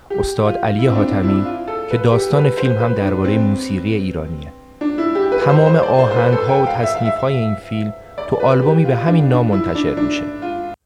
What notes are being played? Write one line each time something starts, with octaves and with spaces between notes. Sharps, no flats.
G4
F4
E4
C4
D4
D4
E4
D4
F4
A4
B4
G4
B4
C5
B4
D4
C4
D4
E4
G4
B4
C5
C5
D5
C5
C5
B4
A4
G5
F5
E5
F5
E5
D5
B4
G4
F4
D4
D4
E4
D4
D4
F4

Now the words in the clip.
استاد علی حاتمی که داستان فیلم هم درباره موسیقی ایرانیه. تمام آهنگ ها و تصنیف های این فیلم تو آلبومی به همین نام منتشر میشه.